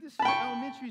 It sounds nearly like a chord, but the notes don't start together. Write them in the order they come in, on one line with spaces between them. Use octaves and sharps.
A5 B5 G5 C#6